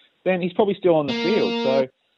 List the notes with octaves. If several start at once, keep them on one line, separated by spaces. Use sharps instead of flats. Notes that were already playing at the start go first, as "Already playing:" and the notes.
A#3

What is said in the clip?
then he's probably still on the field. So